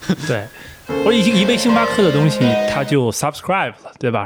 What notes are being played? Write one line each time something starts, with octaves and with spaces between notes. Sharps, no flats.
G#6
D#2 C#3 A4 C5
C#2 A3
D#2 F3 D5 C6
G#3 C5
D#4 F#4 B4 D#5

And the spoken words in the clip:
对。我一一杯星巴克的东西，它就 subscribe 了，对吧？